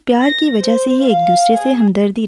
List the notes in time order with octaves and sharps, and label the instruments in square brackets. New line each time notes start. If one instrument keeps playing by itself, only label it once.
[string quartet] A#6
C5
F5
G#4